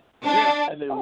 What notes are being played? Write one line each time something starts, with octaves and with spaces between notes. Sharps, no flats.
D4